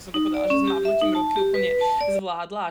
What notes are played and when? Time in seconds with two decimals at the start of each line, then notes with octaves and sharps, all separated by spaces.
0.14 D#4
0.34 D5
0.50 C#4
0.68 G4
0.85 E5
1.02 D#4
1.15 A5
1.36 G4
1.54 B4
1.81 A5
2.01 D5